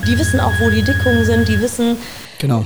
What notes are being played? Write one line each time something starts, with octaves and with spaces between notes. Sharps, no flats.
F2 G#2 G#6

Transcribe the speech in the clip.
Die wissen auch, wo die Dickungen sind. Die wissen, Genau.